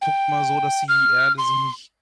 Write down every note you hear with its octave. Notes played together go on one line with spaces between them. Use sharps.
G5
F6
C6